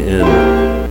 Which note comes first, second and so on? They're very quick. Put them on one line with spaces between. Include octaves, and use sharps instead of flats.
E4 C5 G4 A#3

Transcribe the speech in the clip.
in